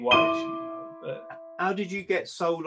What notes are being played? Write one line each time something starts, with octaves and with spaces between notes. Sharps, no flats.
E4 C6 D6 D#7 G7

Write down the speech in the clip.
way, if you know. But how did you get sold